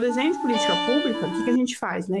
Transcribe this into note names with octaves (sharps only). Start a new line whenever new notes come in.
D4
C#4
D4
D5
E4
D4
E4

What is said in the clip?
desenho de política pública, o que, que a gente faz, né?